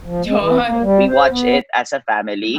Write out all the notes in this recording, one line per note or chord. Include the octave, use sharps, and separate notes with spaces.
F3
G#3
E3
A#3
G3
C5
B3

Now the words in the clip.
John. We watch it as a family.